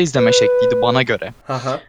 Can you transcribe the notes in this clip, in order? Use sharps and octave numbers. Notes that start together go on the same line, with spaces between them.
B4